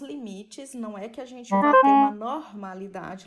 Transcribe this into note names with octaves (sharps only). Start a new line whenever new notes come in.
G3
D4
C5
C#4